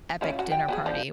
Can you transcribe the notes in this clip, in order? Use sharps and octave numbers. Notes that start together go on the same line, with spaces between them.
C#4 E4 F4
F#4
G5
B3 F#4 G#4
F3 D4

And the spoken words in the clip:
epic dinner party